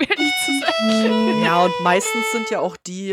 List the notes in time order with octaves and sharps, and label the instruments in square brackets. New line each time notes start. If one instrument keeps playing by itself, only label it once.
[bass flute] D4 [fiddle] F#5
[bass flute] C#4
[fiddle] E5
[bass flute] A3
[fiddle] B4
A4